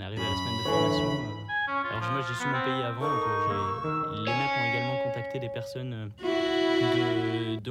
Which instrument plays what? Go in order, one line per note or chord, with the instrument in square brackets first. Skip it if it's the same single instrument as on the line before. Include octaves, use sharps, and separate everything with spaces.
[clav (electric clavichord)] F#2 C#4 [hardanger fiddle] B5
[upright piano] G1 A3 G#5 [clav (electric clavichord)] E3 B4 C#5
[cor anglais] G#5
C#4
F4
F3
F4
B3
C4
[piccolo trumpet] D#4 [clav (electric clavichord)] A4 A#4 F5 [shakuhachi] C#6
[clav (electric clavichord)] A#3 [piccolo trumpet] E6
[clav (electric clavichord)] D#3
[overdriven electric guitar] C#5 G#5
[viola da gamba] E4 F#4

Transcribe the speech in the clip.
est arrivé à la semaine de formation. alors moi j'ai su mon pays avant, donc les MEP ont également contacté des personnes de, de